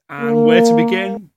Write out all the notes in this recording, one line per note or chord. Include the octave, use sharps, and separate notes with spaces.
A#3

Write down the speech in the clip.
And where to begin?